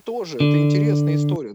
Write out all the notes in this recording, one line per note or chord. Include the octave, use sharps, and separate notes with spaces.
D3